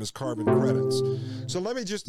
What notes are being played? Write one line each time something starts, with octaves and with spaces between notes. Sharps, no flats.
D#4
D#4
A2 C3 F#4
G4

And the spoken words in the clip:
as carbon credits. So let me just